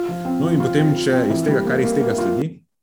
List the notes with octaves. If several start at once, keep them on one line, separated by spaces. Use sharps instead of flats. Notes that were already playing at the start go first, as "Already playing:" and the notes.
Already playing: F4
F3
C4
F3
F4
C4
F4
C4
E3
G3
A#3
A#3
A#3
F4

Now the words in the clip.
No, in potem, če iz tega, kar iz tega sledi,